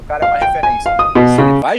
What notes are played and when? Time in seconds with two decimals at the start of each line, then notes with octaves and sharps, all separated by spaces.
0.22 F5
0.42 G5
0.63 G#5
0.86 F5
0.99 D#6
1.15 B2
1.38 C#3